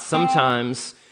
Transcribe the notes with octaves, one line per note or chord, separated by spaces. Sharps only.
C4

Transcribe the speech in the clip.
Sometimes